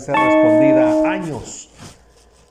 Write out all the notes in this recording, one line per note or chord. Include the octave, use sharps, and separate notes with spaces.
D#4 A5 C#6